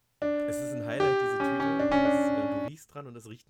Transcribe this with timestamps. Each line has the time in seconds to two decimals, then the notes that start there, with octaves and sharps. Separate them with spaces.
0.22 D4
1.00 G4
1.40 C#4
1.60 C#4
1.79 D4
1.92 C#4
2.05 D4